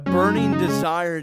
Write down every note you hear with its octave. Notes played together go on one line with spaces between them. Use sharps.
F#2 C#4
D#4
C#3 C#4
D#4
G#3 C#4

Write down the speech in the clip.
burning desire